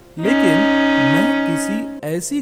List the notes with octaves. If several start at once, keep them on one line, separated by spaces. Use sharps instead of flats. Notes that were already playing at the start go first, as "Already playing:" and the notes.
C#4 D#4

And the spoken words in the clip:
लेकिन मैं किसी ऐसी